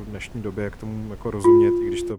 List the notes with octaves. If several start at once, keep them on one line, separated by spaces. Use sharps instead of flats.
F4